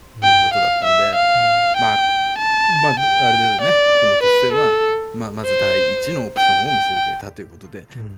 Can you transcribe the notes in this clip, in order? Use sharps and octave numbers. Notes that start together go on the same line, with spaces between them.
G5
F5
E5
F5
G5
A5
G5
D5
B4
A4
C5
G5
G5